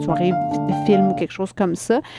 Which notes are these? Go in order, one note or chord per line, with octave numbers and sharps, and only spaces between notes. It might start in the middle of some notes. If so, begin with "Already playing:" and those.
Already playing: D3 A3 D4
F5
F5
D3 A3 D4
G5
F5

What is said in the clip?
soirée de film ou quelque chose comme ça.